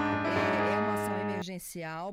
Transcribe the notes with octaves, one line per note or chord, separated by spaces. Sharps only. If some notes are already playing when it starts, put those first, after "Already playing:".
Already playing: G#2 D4
G#2
E4
G#2
G#4